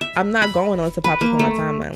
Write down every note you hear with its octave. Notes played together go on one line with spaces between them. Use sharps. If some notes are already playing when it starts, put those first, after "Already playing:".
E5
B5
B4
A#3
A3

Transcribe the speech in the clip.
I'm not going unless it pops up on my timeline.